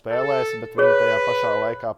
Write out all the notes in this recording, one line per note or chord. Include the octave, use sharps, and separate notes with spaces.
A4
G#4 B4 C#5